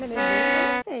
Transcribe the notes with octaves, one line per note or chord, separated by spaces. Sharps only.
B3 C#4